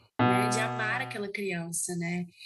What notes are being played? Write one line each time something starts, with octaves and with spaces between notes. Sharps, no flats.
B2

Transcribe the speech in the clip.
né? De amar é. aquela criança, né?